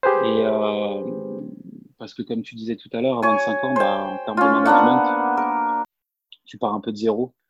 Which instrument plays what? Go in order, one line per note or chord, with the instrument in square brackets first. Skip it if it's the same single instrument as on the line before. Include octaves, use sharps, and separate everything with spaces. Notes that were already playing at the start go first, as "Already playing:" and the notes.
[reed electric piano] G4 G#4 B4 C5
[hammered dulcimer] C#5 G#5
C5 G5
C#4 F4
A#3 B3 D4 F#5
A#4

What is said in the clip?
Et euh, parce que comme tu disais tout à l'heure, à 25 ans, bah, en termes de management, tu pars un peu de zéro.